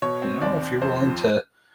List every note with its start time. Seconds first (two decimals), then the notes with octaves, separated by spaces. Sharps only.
0.02 B2 C#5
0.22 C4
0.41 D#2 D5
0.62 D#2
0.82 F2 C5
1.02 F3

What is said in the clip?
you know, if you're willing to."